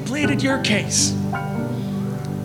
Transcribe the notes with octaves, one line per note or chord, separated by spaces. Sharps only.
B1 G#3 G#4 F#6
E3 G4 A5 G6
G2
F5 G5 B5 F6 C#7
A#3 D4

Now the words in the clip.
pleaded your case.